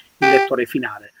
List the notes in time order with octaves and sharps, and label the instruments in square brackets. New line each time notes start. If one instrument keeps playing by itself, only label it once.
[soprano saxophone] G4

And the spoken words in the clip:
il lettore finale.